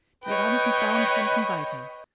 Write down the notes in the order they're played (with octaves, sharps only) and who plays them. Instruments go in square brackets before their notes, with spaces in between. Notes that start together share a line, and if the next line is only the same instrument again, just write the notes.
[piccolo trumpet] B4 [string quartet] C#5 D#5 G5